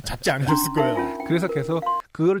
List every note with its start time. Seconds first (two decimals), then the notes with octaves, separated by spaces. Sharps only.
0.47 C#4 D4 A#5 C6
0.77 D#4 A#4 E5
0.95 C#4 F4 G#5
1.20 G5
1.49 A#4
1.82 F5 C6